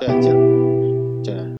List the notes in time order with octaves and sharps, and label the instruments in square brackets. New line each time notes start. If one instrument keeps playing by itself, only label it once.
[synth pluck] B2 B3 E4 G4